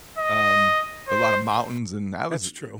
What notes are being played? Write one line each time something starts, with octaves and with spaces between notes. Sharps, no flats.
D#5
C5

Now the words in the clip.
um, a lot of mountains, and that was That's true.